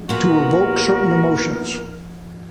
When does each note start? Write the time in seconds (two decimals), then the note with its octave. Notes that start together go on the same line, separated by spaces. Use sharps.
0.09 A#2 B3 F#4 A#4